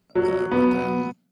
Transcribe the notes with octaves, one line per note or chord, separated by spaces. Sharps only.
F#3
B3